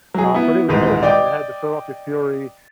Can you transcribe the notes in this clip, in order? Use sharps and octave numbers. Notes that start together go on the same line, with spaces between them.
F#3 G#4
B3 E4
D#1 A1 G#2 B4
D5 D#5 G5 D6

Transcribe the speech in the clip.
uh, but it was doing that. It had the Philadelphia Fury.